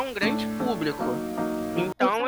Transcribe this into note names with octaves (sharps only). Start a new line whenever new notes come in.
A2 A3 D4
A2 A3 D4
F#3 A#3 D#4
F#3 A#3 D#4
D#3 F#3